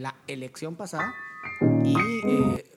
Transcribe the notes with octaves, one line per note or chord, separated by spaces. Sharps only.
C#6 D#6 A6 B6
C7 D7
A#2 D#3 C#4 D#4
D#6 C7 C#7
G#3 B3 C4
C#2 F#2